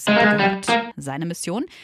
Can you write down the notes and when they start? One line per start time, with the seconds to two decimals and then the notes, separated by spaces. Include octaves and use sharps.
0.08 G#3
0.16 A#3
0.24 G#3
0.39 G3
0.69 A#3